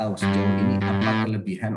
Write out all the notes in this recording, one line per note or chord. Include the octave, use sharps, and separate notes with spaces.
G2
G2
A2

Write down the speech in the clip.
tahu sejauh ini apa kelebihan